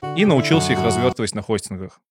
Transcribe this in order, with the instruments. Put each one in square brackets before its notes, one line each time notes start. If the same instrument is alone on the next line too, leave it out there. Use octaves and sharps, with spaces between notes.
[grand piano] D3 [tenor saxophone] F#4
[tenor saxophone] G4
[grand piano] D3 [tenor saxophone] D4
[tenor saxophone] E4
[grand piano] F#2 [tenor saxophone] F#4
[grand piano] F#2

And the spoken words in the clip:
И научился их развертывать на хостингах.